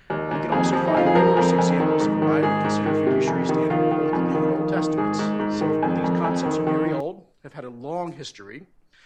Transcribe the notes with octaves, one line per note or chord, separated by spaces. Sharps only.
D#2
D#2
F2 G#4
F3
D#4
F2 F4
G#4
F3 A#4
F2
F2
D#3
G#2
D#3
G#2 G#4
G#2
D#3
C3
F2
D#3
D#3 F4
D#3
F2
D#3
D#3
D#3
G#2 G#4
G#2
G#2
D#3
F2
F2
F2
D#3
D#3